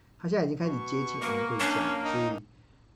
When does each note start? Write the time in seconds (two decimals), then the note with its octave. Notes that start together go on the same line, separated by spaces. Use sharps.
0.65 B2 C#6
1.22 A#3 A#4
1.60 C#4 D4
2.05 D#3 D#4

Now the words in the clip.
它现在已经开始接近昂贵价了。所以